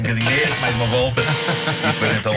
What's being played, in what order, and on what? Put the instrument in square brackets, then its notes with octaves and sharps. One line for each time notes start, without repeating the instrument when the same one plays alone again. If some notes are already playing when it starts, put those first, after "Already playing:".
[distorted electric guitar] D#3 F4
E2
[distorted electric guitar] E2 D3 [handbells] A#4